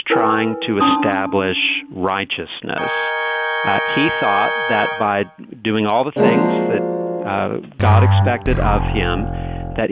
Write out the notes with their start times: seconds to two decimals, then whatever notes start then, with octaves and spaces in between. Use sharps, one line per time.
0.10 E4 A#4 B4 G5 G#5
0.80 C#4 D4 A5 C6 D#6
2.78 A#4 D#5 G5 G#5 C#6 G6
6.16 F3 F#3 G#3 A#3 C4 D4
7.80 G2
8.46 F1